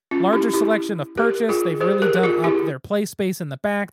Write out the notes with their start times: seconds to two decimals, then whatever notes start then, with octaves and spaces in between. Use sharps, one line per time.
0.11 C#4 F4
0.33 E4 G4
0.53 E4 G4
1.17 G4 A#4
1.49 F4 G#4
1.81 G#4 C5
2.02 G4 A#4
2.15 A#4
2.23 F4 G#4
2.44 E4 G4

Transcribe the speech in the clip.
Larger selection of purchase. They've really done up their play space in the back.